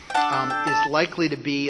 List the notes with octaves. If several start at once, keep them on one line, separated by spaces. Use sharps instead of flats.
G5
D4 A4 F#5
F#5
G5
A5